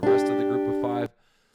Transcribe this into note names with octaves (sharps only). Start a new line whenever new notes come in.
D4 G4